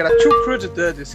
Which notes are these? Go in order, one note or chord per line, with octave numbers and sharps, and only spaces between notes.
A#4
A#4
D6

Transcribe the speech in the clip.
era Two Crude Dudes.